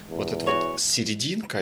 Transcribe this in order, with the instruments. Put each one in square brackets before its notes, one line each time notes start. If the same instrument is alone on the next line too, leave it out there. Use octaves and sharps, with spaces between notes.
[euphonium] E2
[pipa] E3 F#4 C#5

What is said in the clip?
вот эта вот серединка